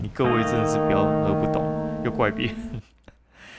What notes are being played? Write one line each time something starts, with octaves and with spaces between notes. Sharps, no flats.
D#3 A3 A#3 D#5